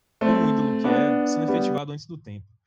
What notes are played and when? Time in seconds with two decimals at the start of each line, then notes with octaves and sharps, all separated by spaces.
0.21 A3 C4
0.84 B3 D4
1.48 G3 B3